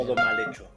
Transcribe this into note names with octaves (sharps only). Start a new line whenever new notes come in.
F5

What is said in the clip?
Todo mal hecho.